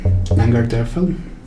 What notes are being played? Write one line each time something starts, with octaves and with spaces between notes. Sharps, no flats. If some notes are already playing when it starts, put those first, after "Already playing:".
F#2
F#2